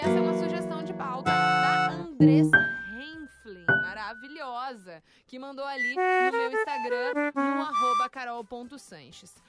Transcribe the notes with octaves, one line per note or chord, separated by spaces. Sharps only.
E3 F#3 A#3
D3 F3 F#5 E6
D#3
G6
F#6
B6
F#4
A#4
A4
A5
B4
D4
C#4
D6